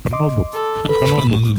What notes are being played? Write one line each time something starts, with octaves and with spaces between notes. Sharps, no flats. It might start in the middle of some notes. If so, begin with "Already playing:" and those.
D#5 C6 D6
A4
A4 B4 B5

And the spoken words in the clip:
Про ноутбук. Про ноутбук.